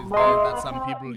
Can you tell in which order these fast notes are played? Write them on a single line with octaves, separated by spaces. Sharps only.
G#4 D#5 C6 E5